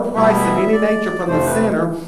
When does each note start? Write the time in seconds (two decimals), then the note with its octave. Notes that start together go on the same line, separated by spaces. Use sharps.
0.16 B2 G3 B3 E4 E5
0.34 E5
0.53 E5
0.72 D5
1.27 F2 C3 F3 A3 C5
1.46 B4